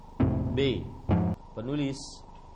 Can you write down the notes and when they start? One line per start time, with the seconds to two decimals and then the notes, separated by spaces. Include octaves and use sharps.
0.20 A1 F2 A2 C3
1.09 F2 G#2 F3